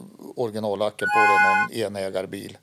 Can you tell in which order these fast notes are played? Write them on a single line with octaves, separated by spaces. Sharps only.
F#6 G#5 C6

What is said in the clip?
originallacken på den, någon enägarbil.